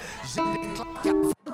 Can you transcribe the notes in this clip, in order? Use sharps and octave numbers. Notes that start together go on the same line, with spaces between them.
E4
D#4 G4